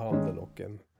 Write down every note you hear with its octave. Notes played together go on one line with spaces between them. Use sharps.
D#3 G#3 C#4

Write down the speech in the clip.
handel och en